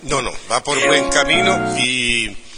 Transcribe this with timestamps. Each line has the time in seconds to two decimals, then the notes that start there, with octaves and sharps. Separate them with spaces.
0.82 C#4 F4 C#5
1.33 B1 A3 F#4 F5